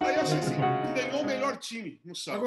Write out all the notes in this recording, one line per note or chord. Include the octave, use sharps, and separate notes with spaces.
D#4 F#4 F#5
F#4 F#5
C4
F4 F5
G#3
C#3 F#4 F#5
D#4
C4
G#3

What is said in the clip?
aí eu achei assim, ganhou o melhor time no sábado.